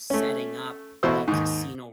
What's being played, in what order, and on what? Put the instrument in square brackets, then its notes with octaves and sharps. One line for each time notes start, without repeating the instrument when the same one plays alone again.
[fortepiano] A3 C#4
A1 B2 E4 F#4 C5 E6
D#2 G#2